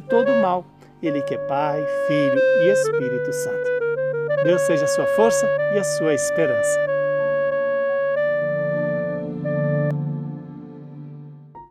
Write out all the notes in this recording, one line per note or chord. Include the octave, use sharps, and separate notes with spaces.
C5
C#5
C#5
C5
A4
A#4
B4
B4
A#4
C5
A#4
D5
C#5
C5
C#5
D5
C#5
C#5
D5
D5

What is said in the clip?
todo o mal. Ele que é Pai, Filho e Espírito Santo. Deus seja a sua força e a sua esperança.